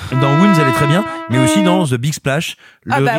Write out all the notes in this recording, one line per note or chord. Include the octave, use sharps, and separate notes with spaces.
E4
D#4